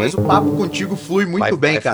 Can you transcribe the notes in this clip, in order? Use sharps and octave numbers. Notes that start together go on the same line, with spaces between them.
G#2
D#3
D3